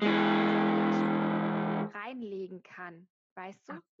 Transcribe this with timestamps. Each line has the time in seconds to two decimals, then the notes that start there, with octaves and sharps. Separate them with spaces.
0.02 E3 G#3